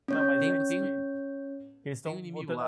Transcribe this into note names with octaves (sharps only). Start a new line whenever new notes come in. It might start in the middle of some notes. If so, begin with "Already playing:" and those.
C#4 C#5 G6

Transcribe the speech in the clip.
Não, mas Tem- antes tem um- que... que eles estão tem um inimigo botando lá.